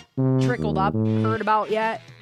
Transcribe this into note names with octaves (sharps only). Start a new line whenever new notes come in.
C3
D#2
A2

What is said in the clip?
trickled up, heard about yet?